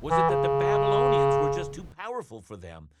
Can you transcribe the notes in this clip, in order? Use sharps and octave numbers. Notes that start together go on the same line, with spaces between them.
E3
C#3